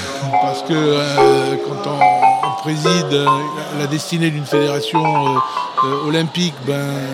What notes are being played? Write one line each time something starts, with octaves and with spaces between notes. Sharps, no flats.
F#5 G#5
F4 G#4 B4 G5 A5
F#5 G#5
G5 A5
B5 C#6
F#4 A#4 C#5
A#5 C6
E4 A4 C#5
A5 B5
G#5 A#5
A5 B5
A5 B5
C6 D6
B5 C#6
C6 D6
C#6